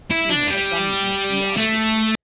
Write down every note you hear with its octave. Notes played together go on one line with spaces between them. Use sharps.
E4
D4
G3
A3